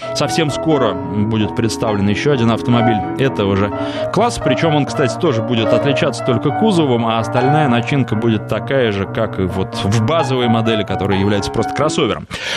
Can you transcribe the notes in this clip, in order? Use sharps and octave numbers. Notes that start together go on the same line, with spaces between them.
E1 E5
E3 F#5
E2 E5
C#3 E5
E1
E3
E2
C#3
E1 G#5
E3
E2
C#3
E5
E1 F#5
E3
E2
C#3
A#1 E5
A#2 D#5
A#2
A#1 D#5
E5
A#1 F#5
A#2
E5
A#2
C#5
A#1
A#1 C#5
D#5
C#5
A#2
D#5
A#2
E5
A#1
A#1 F#5
A#2
A#2
A#1
G#5
B1 F#5
A#2
A#2
B1
B1
A#2
A#2
B1
B1
A#2
A#2
B1
B1 G#5
A#2 F#5
A#2 E5
B1 F#5
C#2 G#5
C#2
C#3 F#5
E3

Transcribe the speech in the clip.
Совсем скоро будет представлен еще один автомобиль этого же класса, причем он, кстати, тоже будет отличаться только кузовом, а остальная начинка будет такая же, как и вот в базовой модели, которая является просто кроссовером.